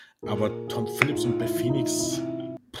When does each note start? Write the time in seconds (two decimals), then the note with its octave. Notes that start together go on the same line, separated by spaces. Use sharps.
0.23 A#2 G#4 A#4
0.67 F#4 G#4
1.10 A2 D#4 F4
1.40 E4
1.55 E3
1.69 D#4
1.99 C3 E4